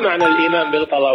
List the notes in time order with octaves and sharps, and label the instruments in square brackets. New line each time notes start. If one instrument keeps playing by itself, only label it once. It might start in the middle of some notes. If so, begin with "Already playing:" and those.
[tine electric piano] A5 F6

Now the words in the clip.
معنى الإيمان بالقضاء